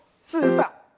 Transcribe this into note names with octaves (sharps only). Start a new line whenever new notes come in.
F3 C4 G4 C5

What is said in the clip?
事实上。